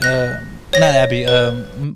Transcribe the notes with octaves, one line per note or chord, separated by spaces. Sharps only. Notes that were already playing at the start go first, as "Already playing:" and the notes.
F#6 A#6
C#5 A#6
B4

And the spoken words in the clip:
um not Abby, um